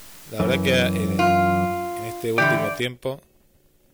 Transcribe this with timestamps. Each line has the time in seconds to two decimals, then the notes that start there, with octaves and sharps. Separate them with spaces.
0.40 F#2 E3
1.19 F4
2.38 D3 E3 G4 D5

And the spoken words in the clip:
la verdad que eh, en este último tiempo.